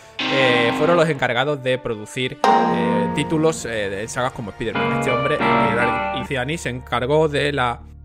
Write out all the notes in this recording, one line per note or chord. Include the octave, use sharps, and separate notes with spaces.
C3 D#3
F3 G#3 A#3 C4 A#5
C#3 G#3 A#3 B4
D5
A#2 C#3 G3 A#3 D4 E4
G3 D4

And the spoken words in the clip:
eh, fueron los encargados de producir eh, títulos de sagas como Spider-Man. Este hombre, Gerard Luciani, se encargó de la